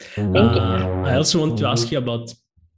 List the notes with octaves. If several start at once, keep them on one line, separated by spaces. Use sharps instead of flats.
G#2
F#2
A#2
G#2
A#2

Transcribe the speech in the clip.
Thank you. Uh, I also want to ask you about